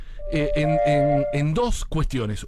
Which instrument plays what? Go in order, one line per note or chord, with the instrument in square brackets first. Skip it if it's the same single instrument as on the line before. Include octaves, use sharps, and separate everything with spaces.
[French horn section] D5
[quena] F5